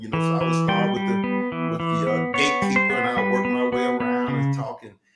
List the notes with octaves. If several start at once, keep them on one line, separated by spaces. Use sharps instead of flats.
E3
E3
G3 G5
G3
B3
E3
E3
B3
B3 C#5
G3
C5
B3
G3 B4
B3
B3
B3
C#3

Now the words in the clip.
You know, so I would start with the with the uh, gatekeeper, and I work my way around and talking.